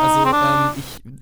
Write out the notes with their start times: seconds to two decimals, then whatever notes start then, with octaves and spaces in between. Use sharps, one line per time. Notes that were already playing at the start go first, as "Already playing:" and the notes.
Already playing: D#4
0.25 C4
0.33 D4